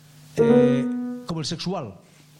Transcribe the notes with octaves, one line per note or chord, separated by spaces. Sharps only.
A#3
B3